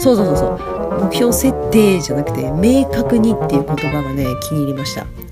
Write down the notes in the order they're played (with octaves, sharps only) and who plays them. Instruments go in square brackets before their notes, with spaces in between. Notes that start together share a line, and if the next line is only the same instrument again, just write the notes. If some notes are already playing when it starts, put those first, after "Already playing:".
[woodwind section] F#2 F#3 [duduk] D#3
[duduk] E3
F3
[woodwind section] F#2 F#3
[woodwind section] E2 E3 [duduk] G#3
[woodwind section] F2 F3 [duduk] G3
[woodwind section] E2 E3 [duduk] F#3
[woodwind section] C#3 [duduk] E3
[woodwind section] C3
[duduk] F3
[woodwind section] C#3
[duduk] D#3
[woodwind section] D2 D3
[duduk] C#3
[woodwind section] D2 D3
E2 E3
D#2 D#3
D2 D3
C#3
C#3
[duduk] C3
A#2
B2
D#3
E3
D#3
C3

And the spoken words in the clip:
そうそうそうそう。目標設定じゃなくて明確にっていう言葉がね気に入りました。